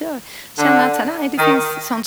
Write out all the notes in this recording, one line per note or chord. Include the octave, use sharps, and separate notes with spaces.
D3
D#3